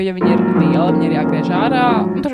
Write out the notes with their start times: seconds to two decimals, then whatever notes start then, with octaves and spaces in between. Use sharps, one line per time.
0.21 A#1 G#2 F#3 A#3
0.55 F1 F2 D#3 A#3 C#4
0.87 F1 F2 D#3 A#3 C#4
1.21 F1 F2 D#3 A#3 C#4
1.54 F1 F2 D#3 A#3 C#4
1.87 A#1 G#2 F#3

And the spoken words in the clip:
ja viņi ir liela, viņi ir jāgriež ārā, nu, tur